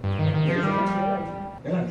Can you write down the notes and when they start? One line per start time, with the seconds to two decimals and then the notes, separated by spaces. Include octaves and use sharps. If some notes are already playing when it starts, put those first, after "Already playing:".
0.04 G2
0.19 D#3
0.34 D#3
0.49 F3
0.63 G3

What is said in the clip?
eh, ¿Ya viste la?